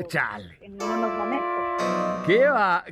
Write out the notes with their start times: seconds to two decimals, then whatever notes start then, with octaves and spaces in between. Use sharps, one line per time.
0.80 E4 F4 A4 D5
1.79 B1 F3 D#4